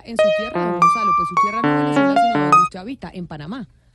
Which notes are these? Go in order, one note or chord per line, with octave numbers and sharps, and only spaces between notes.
D#5
F3
D6
C#6
D3
C#4
F5
D3
D#6